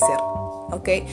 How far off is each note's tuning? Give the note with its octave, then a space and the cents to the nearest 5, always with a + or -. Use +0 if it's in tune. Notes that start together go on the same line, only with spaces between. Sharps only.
E5 +10 A#5 +0 C#6 +0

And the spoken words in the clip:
ser. ¿ok?